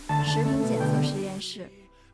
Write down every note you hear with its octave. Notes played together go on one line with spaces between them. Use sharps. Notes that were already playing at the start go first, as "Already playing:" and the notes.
D2 A5
D2
A3
B2
D3 G5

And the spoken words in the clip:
食品检测实验室。